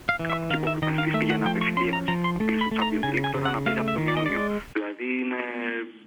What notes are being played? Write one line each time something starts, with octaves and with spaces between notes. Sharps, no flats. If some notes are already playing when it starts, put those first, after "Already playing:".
F5
E3
E5
D#3 F5
E5
D#3 D#5
F5
A3 E5
F#5
F3 G5
C#6
C#4 C6
A#5
F3 A#5
C6
A3
B5
A3
A#5
C#3 G#5
G#5
C#3
F#5
A3 F5
E5
D#3
D5
D#5
G#3 D5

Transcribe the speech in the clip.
από εκεί που ο πρωταθλητής πήγαινε απευθείας στο Champions League, τώρα να παίζει από τον Ιούνιο. Δηλαδή είναι